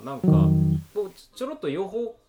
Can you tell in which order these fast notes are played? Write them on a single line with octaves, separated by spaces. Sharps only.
F#3 D#3 F2